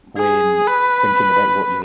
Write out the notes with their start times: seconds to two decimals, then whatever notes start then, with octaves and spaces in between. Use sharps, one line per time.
0.17 G#4
0.67 B4